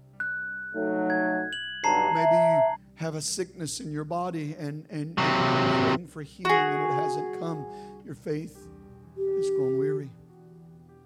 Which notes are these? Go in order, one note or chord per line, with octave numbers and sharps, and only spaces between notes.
F#6
F#3 A3 D#4
G#6
F#7
B1 G2 A5 A#5 C7
E5
C3 F#3
F#4 G#4
G4